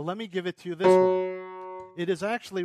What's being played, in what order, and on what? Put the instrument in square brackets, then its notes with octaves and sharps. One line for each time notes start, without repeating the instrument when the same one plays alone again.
[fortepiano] F#3